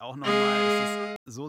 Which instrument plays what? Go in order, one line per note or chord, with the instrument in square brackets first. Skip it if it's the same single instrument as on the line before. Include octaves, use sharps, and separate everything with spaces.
[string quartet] G#3 G#4 D#5 F5